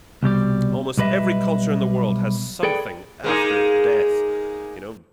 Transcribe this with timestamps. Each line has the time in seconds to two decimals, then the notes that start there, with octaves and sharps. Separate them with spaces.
0.23 C2 B2 G3 D5
0.97 B1 G3 B4 D#5 E5
2.63 G#4 A4 B4 D5 G5
3.24 G#3 A#3 D#4